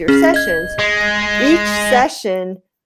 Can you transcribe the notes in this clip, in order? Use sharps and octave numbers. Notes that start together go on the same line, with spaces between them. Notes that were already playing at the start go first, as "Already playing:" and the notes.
C#4 G#4
D#5 G#6
G#3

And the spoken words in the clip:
your sessions, each session